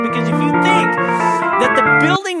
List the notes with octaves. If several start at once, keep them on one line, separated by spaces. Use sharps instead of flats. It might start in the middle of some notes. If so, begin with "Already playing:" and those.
Already playing: A#3 D5
E3
D4
F3 A#4
A4
A#3
A#4
F3 C#5
A#4
E4 A4
E4 F4
G4
A3 C#5
E5
D3 F5